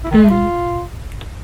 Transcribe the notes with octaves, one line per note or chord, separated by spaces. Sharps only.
E4
D#3
G#3
A3
F4